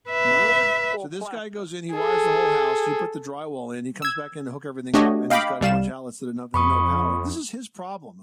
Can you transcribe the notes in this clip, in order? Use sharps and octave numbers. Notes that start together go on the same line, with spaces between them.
B4 E5
G#4 A4
E6 G#6
A3 D4 F#4 G4 C#5 D#5
D#5 F5 G5 B5 D6
C2 G3 F5 E7
F2 B5 C#6 D#6